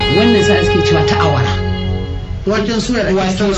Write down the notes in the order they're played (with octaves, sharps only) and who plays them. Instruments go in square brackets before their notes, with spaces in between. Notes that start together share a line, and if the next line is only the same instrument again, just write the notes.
[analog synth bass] F#2 [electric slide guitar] G#4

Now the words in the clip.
Wannan sa'a suke cewa ta awara. Waken suya